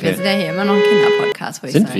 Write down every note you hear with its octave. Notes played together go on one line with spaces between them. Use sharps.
C#5
G#4 B4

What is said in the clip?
Wir sind ja hier immer noch ein Kinderpodcast, würde ich sind sagen.